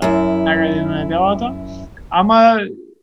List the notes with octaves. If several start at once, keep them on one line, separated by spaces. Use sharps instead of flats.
F#2 E4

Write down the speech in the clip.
награди на неделата, ама